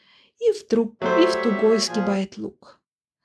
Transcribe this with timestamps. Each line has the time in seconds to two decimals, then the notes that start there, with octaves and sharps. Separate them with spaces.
1.02 F#3 G3 A3 C5 C#5 E5
1.87 A#2 F3 G#4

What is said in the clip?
и вдруг и в тугой сгибает лук.